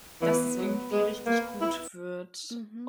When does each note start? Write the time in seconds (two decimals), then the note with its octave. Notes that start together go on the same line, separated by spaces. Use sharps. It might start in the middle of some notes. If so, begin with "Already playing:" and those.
0.22 E3 B3
0.56 F#3
0.92 G#3
1.26 A#3
1.61 E4